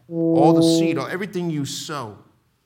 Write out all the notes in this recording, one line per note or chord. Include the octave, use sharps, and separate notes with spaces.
E3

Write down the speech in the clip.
all the seed, all, everything you sow,